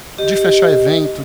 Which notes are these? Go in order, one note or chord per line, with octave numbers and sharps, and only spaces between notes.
G4 D#5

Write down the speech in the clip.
de fechar evento,